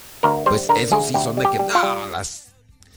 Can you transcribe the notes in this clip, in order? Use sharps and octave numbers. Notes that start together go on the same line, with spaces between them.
D2 A#4
G3 C5
D3 A#4
D2 G#4
D2 G4
G3
G4
G3
F4
G3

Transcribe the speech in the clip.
Pues esos sí son de que, no, las